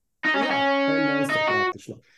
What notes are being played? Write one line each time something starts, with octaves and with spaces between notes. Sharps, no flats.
D#4
C#4
D#4
C#4
D#4
F#4